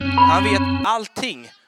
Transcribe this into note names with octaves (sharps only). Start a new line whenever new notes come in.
F#2 C4 C#4
B5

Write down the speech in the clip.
Han vet allting